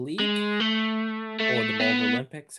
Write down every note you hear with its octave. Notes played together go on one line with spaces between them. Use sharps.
G#3
A3
A3
B3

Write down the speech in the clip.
League or the Marble Olympics,